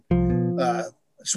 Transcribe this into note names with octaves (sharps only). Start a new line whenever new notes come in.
C2 F3
B2